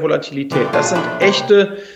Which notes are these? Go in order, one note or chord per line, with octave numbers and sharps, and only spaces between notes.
D3 E3 G3 F4
A#2 F#3 G#3 A3 D4 F4
B1 F3 A3 D4 E5 B5
C#2 C3 A#3 C5 G5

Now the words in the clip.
Volatilität. Das sind echte